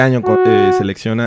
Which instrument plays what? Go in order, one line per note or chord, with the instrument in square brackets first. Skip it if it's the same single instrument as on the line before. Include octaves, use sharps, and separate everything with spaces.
[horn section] F#4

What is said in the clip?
año eh, selecciona